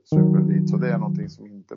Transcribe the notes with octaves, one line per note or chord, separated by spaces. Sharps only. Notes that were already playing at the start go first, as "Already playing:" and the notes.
D#3 F#3